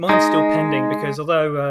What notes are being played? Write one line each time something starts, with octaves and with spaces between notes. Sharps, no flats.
G#3 D#4 D#5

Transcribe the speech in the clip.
mine's still pending because although